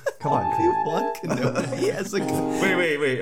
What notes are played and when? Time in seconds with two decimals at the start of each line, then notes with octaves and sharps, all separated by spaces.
0.22 A1 G#5 A5
0.85 G#4 A#4 E5 G#5 A5
1.25 B2 C#4
2.17 C3 D#3 F3 G#4